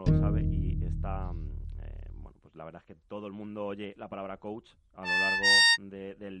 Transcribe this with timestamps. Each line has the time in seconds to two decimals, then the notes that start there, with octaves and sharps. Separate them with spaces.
0.06 D#1 F2 D#3
5.05 A5
5.43 A#5